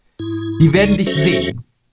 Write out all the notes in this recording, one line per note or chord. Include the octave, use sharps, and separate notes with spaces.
G#2 E4
C#2 C#3 G#3 D#4 D5
F#3 C#4 F#4 A4 C5 E5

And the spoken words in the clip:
Die werden dich sehen,